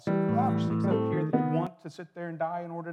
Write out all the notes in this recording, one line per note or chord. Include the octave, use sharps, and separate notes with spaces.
E3 G3
A2
E3
A2
G3
A3 C4
D#3
D#3 B3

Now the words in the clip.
So, five or six up here that want to sit there and die in order